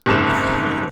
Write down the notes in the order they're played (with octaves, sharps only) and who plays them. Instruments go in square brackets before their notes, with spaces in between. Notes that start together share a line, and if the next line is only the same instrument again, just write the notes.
[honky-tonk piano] F#1 C2 G#2 E7